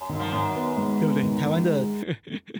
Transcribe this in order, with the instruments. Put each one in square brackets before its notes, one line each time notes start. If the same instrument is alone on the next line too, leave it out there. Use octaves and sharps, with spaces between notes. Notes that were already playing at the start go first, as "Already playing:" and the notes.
Already playing: [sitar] F#2
[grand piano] D#3
[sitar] F3
[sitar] F#2 [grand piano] D#3
[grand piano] B3
G#2
B3
D#3
G#2
G#3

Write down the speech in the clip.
啊，对不对？台湾的